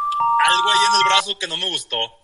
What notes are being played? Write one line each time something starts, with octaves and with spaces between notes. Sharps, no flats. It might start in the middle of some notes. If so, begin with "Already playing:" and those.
Already playing: D6
A#5
F6
A#5
D6 C7